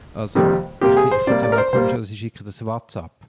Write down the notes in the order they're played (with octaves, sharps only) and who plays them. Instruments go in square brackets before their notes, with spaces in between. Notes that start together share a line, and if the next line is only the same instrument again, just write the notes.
[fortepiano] F2 C3 D#3 G3 A#3
C3 G3 A#3 G4
G#4
C5
C3 G3 A#3 D5
D5
A#4
C5
G3 A#3 C5